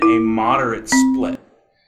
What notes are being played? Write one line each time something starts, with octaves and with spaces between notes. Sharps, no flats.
E4
C4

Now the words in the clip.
a moderate split